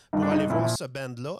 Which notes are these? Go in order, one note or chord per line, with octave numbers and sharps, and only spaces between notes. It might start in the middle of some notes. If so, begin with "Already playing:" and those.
G2 D#3 D#4
D4
D#4
A#2 F3 E4